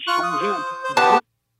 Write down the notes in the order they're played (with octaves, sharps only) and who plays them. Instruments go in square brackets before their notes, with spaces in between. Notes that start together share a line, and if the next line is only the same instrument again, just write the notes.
[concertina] F4 C#6 F#6
D#6
C5
C5
[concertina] B3 G4 B4 [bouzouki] A5